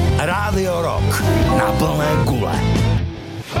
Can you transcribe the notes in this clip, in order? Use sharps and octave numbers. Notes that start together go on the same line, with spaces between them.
D#4 E4
C5 G5 C#6
F3 C4 A#4